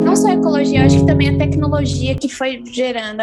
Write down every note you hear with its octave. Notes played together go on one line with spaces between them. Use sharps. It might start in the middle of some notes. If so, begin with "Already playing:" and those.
Already playing: F3 A3 C4 D#4 G#4
G#1 F#2 C#3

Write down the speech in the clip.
Não só a ecologia, acho que também a tecnologia que foi gerando.